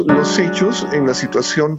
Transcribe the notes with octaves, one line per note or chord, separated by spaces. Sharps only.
F#3 G#3 D4